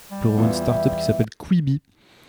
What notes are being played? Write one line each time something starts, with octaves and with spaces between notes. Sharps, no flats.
G3
E2 B3 F4 E5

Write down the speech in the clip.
pour une startup qui s'appelle Quibi.